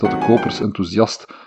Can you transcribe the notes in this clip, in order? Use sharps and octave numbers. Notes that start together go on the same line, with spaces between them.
C3 D#3 F#3 A3 F#5
G#5
G5